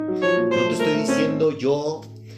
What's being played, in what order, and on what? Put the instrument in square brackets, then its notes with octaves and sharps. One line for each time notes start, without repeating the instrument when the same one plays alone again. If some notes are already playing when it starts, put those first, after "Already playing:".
Already playing: [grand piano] D#4
F#3
[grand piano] F3 [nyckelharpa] C#5
[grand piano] A#2
[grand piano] F3 [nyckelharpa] C5
[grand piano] A3
[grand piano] A3 [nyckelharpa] A#4
[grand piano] A3
[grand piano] C4 [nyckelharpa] C#4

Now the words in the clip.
No te estoy diciendo yo